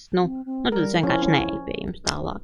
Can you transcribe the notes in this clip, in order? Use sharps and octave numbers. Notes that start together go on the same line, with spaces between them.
C4
C4
G3 A#4
F3 C#4 E4
C#4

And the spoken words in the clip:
nu, Nu, tad es vienkārši neeju pie jums tālāk.